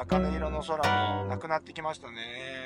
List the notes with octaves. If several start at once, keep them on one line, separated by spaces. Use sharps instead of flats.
C2 F#3 E5
G2 D#4 A#4 B4 C#5 D5 F#5